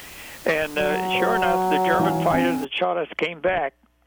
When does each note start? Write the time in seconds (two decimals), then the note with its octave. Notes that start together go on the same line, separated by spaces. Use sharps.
0.77 F#3
1.15 C5
1.99 E3 F5 G#5
2.30 C4 G#5